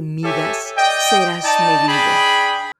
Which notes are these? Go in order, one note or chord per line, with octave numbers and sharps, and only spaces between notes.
G4 A4 C#5 E5 G#5
D5 D#5 G5
D#4 D5 A5
D4 G#4 G5 B5